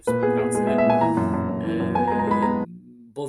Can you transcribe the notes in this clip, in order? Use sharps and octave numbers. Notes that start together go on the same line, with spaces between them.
A#2 B4
B3 G#4
B3 G#4
G#3 G#4
E5
B3
E5
A#2 G#5
E3 A#5
F#2
F#2
F#2
E3
F#2
B3 G#5
A#5
G#3
A#5
G#3 B5
B3 A#5